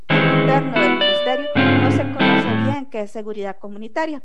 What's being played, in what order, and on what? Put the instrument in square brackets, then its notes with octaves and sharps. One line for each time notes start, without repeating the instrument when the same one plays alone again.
[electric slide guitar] D#3 E3 G#3 C4 C#4
B3 E4 F#4
D5
G#2 D3 C4 C#4 F4
D#3 G3 C4 E4 A4
A2